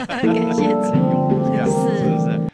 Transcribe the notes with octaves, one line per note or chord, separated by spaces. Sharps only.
F3 A#3 E4 A4
G3 D4 A4
D3 F3 C4
A3 C4 G4
E3 G3 C4 G4 A#4
C3 E3 A3 D4 G4